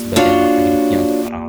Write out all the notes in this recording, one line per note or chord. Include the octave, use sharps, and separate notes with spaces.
D4 F4 F#4 C#5